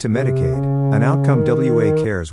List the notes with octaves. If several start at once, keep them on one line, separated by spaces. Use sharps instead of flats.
C3
C#3
D#3